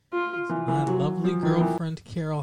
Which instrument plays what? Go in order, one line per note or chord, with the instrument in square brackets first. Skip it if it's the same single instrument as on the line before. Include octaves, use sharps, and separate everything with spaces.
[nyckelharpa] F4
[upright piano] E3
E3
[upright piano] F#3 [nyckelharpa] F#4
[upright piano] F3
D#3
E3